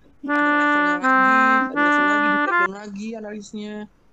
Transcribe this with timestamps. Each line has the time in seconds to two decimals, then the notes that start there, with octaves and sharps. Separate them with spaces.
0.28 D4
1.03 C4
1.76 D4
2.47 G4
2.51 F4